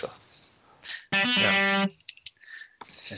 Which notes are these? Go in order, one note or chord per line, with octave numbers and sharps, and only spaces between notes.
G3
B3
G3
G3